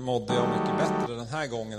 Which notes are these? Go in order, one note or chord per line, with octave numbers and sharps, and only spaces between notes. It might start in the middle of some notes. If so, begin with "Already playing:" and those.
D#3 F#3 G3 A3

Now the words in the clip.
mådde jag mycket bättre den här gången